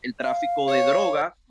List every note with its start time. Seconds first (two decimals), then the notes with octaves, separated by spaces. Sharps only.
0.23 F5
0.67 C#5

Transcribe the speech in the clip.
el tráfico de droga,